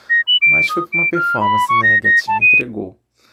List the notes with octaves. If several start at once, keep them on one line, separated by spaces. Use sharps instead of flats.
A#6
F#7
D7
D#6
D7
F6
B5
C#6
A#6
A#6
A5
D#7